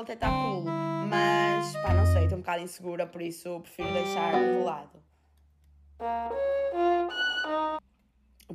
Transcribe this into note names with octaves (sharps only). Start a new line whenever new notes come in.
D3 G3 C4
E4
F4
D#5
F2 D#3
G3 G4
B3 F#4
A#3
C#5
F4
F#6
D#4